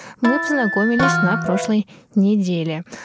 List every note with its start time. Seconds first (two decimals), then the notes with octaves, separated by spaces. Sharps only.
0.25 E4 A6
0.99 E3 F4 F#4 F6
1.44 B4 E5 F5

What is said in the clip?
мы познакомились на прошлой неделе.